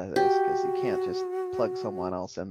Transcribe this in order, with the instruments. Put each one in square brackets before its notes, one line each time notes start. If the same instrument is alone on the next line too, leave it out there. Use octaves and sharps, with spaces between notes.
[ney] F#4 [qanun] G4